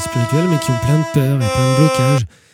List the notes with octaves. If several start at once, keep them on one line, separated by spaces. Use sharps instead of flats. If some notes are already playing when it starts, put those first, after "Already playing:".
Already playing: E4
C4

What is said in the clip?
spirituels, mais qui ont plein de peurs et plein de blocages.